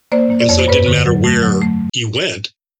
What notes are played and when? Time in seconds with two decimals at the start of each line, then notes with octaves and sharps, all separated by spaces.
0.12 A#3 C5 D5
0.30 A#3
0.40 D5
0.49 F2 C#5
0.59 C5
0.68 G2 B4 C#5
0.86 D3
1.06 F#3
1.24 A3
1.43 F#3
1.62 A3